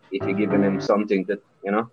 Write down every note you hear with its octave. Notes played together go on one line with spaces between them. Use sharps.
A1 A2 G3
G1 G2 D3 G3 C#4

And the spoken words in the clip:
If you're giving him something to, you know,